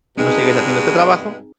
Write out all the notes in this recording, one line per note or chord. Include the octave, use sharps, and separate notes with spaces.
G2 B2 G#3 C4 D#4 G#4